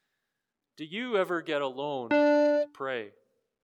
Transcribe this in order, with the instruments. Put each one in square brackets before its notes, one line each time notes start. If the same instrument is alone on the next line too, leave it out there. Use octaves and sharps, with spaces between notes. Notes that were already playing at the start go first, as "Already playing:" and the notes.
[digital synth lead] D4 [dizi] D5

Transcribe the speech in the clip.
Do you ever get alone pray?